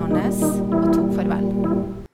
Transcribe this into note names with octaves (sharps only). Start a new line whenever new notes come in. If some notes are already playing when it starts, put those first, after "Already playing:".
Already playing: A#2 G3
D#3 D#4
D#3 D#4
E3 E4
E3 E4